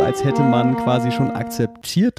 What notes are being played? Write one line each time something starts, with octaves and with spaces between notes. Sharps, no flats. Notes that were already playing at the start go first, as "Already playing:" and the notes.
Already playing: G4
A#3
A#3